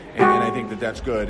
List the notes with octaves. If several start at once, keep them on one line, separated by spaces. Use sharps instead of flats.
G#3 F#4 G4